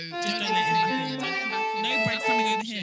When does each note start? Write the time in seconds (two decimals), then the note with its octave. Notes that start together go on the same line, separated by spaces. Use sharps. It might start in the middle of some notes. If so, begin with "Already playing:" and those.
0.12 F4
0.44 A4
0.90 C4
1.20 G4
1.51 A4
1.90 E5
2.22 A4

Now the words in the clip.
Just don't let him entertain back in. Yeah, don't let him back in. No because bread that's some coming over bullshit.